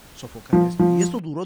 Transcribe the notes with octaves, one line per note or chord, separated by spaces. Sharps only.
F3
F3